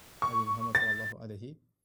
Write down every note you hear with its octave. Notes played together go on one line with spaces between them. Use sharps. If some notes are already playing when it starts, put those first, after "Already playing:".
C#6
A6